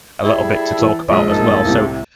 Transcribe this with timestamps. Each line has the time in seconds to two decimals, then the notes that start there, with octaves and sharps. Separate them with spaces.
0.24 G3 E4 G#4 A4
0.79 E3
1.09 A#1 G#3 D#5
1.28 A#3 D#4 A4
1.65 C2 A2 C3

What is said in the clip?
a little bit to talk about as well. So,